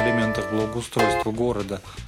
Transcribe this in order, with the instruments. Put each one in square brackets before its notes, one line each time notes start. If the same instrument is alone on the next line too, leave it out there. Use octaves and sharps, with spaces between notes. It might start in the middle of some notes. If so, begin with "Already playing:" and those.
Already playing: [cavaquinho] E4 A4 D5
F4 G#4 C5 C6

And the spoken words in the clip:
элементах благоустройства города,